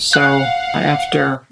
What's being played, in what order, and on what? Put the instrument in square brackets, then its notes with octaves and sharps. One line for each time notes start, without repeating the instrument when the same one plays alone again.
[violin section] F5 F#5 [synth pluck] F#6